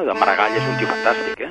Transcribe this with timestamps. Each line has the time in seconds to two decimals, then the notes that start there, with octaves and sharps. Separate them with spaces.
0.14 A3
0.38 A3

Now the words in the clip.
De Maragall és un tio fantàstic, eh?